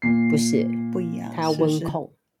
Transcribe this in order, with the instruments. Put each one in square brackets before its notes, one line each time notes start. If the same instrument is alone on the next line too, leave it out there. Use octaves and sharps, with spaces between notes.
[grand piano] A#2 C7